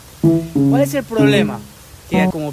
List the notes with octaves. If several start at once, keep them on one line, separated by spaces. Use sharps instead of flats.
E3
C#3
C#3
G#3
F#3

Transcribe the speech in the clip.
¿Cuál es el problema? Que como